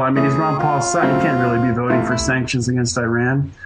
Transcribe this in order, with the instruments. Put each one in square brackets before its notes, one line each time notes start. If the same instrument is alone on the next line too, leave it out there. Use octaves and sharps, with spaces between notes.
[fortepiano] E3 A3 C#4 [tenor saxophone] G#4
[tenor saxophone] F4
[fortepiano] C#3 F#3 A3 C4
[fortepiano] C3 E3 A3 [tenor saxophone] F4
[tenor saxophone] E4